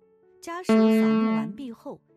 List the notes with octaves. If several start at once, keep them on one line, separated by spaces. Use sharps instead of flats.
A3